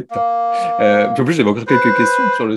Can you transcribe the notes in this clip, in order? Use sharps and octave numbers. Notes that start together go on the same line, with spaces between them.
A#3
B4 C5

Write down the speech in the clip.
de temps. Euh, en plus, j'avais encore quelques questions sur le